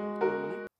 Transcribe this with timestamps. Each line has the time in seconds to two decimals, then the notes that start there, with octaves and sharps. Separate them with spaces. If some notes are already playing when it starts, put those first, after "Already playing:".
Already playing: G#3 F#4
0.21 F#4 A#4